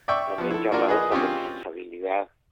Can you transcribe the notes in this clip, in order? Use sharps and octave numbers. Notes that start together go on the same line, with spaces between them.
D5 E5 G5 C#6
F3 B3
E4 A4
A#3 D4 F4 F#4 A#4
G#4 B4 D#5
C4 C#4 F4 G4